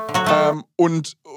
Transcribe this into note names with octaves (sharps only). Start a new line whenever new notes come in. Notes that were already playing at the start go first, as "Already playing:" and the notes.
Already playing: A3
D3
F#3 F#4
F#3 A3 A4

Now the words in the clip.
ähm, und,